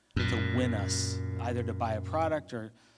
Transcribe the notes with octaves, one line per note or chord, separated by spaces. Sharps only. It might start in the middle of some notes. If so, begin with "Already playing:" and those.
F#2 A#2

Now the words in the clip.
to win us, either to buy a product or,